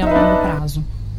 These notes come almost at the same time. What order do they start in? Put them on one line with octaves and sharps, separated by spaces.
D#4 E5 B4 D4 D#5